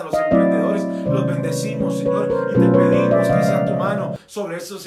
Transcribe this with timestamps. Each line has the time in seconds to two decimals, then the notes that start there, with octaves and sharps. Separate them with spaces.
0.13 D#5 F5
0.31 F#3 A3 C4 E4 D5 E5
1.06 C3 D#3 G#3 C#4 C5 D5
1.43 B4 C#5
1.80 F#3 A3 C#4 B4 C#5
2.06 B4 C#5
2.30 A#4 C5
2.55 B2 F#3 A3 C#4 F4 A4 B4
2.74 B4 C#5
2.92 C5 D5
3.11 D5 E5
3.29 C#3 F3 G#3 D#5 F5
3.43 F5
3.48 D5 E5
3.67 C#5 D#5
3.85 D5 E5